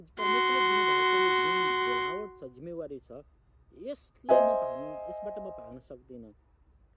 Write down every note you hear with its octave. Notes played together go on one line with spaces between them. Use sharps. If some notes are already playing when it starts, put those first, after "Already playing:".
F#4 C6
C5 D#5 E5 G#5